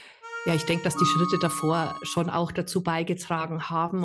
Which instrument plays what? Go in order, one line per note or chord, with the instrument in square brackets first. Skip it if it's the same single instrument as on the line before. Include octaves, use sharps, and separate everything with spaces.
[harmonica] A#4
[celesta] D4 D#6 [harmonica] C#6